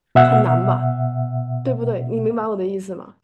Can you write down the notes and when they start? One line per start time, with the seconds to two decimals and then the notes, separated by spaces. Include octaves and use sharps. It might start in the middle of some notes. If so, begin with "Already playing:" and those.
0.15 B2 E5 F#5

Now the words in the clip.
很难吧？对不对？你明白我的意思吗？